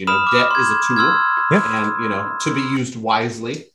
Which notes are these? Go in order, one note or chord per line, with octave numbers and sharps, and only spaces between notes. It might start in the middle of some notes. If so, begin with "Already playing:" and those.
B5 D#6 F6 E7
D6 F6
C6 G#6
C6 E6 F6 G#6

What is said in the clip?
You know, debt is a tool. Yeah. And you know to be used wisely.